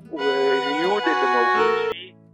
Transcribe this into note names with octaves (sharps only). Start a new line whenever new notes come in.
B4 F#5
F#4 G#5
A4 A#4